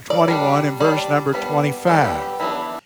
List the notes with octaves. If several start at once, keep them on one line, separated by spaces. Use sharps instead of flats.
D5
G3 D4
G3 D4 D5
G3 B3 D4 B4
G3 B3 D4 A4
G4
G4
E3 B3 D4 E4